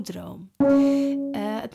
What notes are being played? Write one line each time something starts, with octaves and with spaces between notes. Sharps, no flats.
C#4